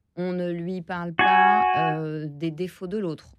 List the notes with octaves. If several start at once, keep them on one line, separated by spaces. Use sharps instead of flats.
F#4 G#5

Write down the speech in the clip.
On ne lui parle pas euh, des défauts de l'autre.